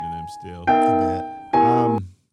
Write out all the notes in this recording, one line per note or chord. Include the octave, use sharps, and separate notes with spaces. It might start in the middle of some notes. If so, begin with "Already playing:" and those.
Already playing: G#5
B3 D#4 A#4 E5 G5
B3 E4 G4 A#4 G#5